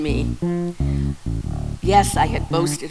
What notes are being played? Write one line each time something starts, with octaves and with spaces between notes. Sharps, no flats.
A#1
F3
C#2
A1
D1
A#1
D1
D3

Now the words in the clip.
me. Yes, I had boasted